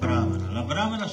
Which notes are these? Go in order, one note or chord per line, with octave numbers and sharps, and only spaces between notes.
F#2 B2 E4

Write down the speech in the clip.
brahmanas? Las brahmanas